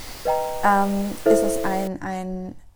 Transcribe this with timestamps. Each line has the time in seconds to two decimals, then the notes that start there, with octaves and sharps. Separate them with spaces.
0.25 B4 D#5 G5 A#5
1.26 E4 A4 C5 E5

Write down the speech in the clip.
Ähm, ist es ein, ein,